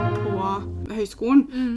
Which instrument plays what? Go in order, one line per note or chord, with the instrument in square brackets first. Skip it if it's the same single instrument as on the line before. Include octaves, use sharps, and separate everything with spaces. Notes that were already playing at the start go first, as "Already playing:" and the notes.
Already playing: [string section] A#1 G#2 G#3 F4
F2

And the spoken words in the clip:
på høyskolen, Mm.